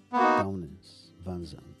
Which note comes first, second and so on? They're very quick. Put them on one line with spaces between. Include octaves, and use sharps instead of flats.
B3 A#3 F#4 D#4